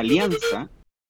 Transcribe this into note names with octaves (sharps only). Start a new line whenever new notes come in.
A4
A#4
A4
A#4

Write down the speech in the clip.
alianza